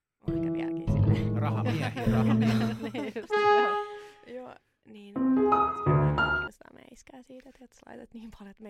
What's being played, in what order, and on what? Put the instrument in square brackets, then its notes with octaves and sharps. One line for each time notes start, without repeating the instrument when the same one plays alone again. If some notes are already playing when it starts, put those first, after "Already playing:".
[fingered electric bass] E3
G1 G#2
A2 D#3 G#3
A#2 A3
[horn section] G#4
[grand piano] C4
G#4
D#6
D2
F6